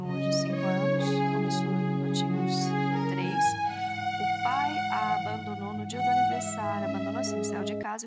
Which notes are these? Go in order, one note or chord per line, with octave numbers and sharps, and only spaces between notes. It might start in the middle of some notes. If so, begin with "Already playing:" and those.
Already playing: C#3 F#3
C#4 D#5
E4
F#3 C#5
C#3
C#4 G#4
E4
F#3 G#4
C#3
G#4
C#4
G#4
E4
F#3 F#4
C#3
G#4
C#4
A#4
E4
E3 G#5
G#2
G#3 F#5
G#2
E3
G#2
G#3
G#2
E3
G#2
G#3
G#2
E3 F#5
G#2
G#3 E5
G#2
C#4
G#3
G#4
D#5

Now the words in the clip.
hoje cinco anos, começou, ela tinha uns três. O pai a abandonou no dia do aniversário, abandonou assim, saiu de casa